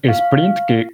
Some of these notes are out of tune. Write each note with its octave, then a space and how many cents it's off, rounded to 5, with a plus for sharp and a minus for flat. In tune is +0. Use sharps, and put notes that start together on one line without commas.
F5 -5 C#6 +0